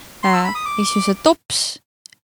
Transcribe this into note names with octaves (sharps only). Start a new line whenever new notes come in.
C6
E6
B5
D#6
D6